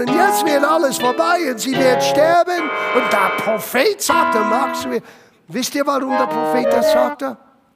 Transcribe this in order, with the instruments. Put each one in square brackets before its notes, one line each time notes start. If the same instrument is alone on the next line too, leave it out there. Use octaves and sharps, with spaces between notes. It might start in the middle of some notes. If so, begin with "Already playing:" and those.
[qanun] G#3 B3 G#4
E4 G5
A4 D5
C#3 F3 G4 B5
[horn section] G2 D3 D#3 G#3 E4 C5
[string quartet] B3 E4 [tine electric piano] B5 C6 F6
[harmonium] D#4 C5 G#5
D#3 D#4
[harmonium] A#3 D#5 [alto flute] C#5
[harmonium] D4 [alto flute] D#5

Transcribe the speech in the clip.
Und jetzt wird alles vorbei und sie wird sterben. Und der Prophet sagte, mach zu ihr. Wisst ihr, warum der Prophet das sagte?